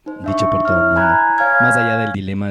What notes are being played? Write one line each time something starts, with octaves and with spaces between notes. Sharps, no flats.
D#4 C5
D4 E5 C#6
E4 C#5 E5 F6
G#5 A#5 B5 F#6 G#6
C#5 F5 G#5 F6 G#6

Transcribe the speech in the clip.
dicho por todo el mundo. Más allá del dilema